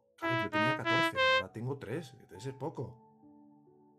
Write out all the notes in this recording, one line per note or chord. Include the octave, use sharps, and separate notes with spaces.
E4
D#4
E4
C5